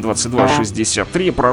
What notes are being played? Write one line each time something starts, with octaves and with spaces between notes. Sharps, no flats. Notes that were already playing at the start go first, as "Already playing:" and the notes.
Already playing: A#2
C3
D3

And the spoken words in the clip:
22 63.